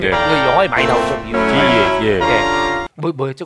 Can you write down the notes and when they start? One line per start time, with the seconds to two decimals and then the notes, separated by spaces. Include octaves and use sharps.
0.12 A2 D5 F5 G5 A5 A#5
0.77 A#2 A3 C4
1.34 F#3 C#4 E4
2.21 D3 C#4 F4 G4 F5 A#5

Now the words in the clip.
네, 네. 이거 영화에 많이 나오죠. 미국 음. 마약 DEA 단속. 예. 예. 뭐 뭐였죠?